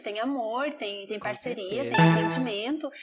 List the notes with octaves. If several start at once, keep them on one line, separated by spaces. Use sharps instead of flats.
E3 A5